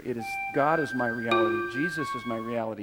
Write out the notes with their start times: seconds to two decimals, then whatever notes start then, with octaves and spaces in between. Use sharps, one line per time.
0.19 G5
0.54 G6
1.31 F4 G6
1.98 C#6